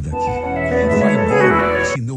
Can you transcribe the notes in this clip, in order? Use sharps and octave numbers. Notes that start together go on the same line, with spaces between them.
B3 A5
F#5
C#4 F#5
E5
B3 D5
A3
E5
G#3
C#5
A4
B3 G#4
F#4
B3
E4
D5
C#5